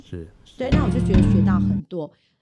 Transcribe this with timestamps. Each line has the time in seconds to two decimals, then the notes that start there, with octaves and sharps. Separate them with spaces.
0.72 C2 G#2 F3
1.14 D2 A2 G3 D4